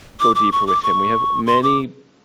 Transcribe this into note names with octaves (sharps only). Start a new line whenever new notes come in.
D6
D6
C#6
D6
C#6
C6
D6